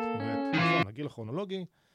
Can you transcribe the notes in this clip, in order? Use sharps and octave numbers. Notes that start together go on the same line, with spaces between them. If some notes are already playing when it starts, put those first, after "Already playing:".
Already playing: A#3 A4
C#4
D#3
E3 F4